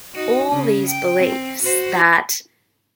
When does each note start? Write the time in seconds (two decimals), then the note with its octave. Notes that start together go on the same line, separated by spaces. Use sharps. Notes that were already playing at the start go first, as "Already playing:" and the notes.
0.14 D#4 F#4
0.51 C#3 C#4
0.87 G5
1.18 C4
1.63 F#4 C5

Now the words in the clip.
All these beliefs that